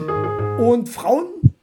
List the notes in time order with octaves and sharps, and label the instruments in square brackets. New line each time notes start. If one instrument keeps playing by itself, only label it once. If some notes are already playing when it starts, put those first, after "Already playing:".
Already playing: [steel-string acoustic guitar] D#3
[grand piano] G#4
[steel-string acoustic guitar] G#2
[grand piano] G#4
[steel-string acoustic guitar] G#2 [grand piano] G#4